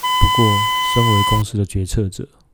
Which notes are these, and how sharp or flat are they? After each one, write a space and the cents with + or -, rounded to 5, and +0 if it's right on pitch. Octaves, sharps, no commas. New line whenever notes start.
B5 +35